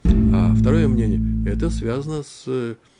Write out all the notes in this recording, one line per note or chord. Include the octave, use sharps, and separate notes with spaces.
A1 A3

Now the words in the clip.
А второе мнение, это связано с,